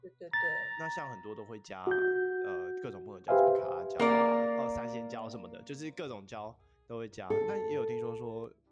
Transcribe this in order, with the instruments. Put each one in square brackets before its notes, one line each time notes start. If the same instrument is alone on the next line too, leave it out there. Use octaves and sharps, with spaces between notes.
[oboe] A#5 [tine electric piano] A6
[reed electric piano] F#4 G6
G4 B4 C5 E5 F5 G#5
[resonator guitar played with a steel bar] A#3 A#4 D5
[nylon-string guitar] A4